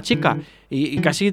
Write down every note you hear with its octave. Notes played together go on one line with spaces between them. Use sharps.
D3 E3
E3 F#3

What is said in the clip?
chica, y, casi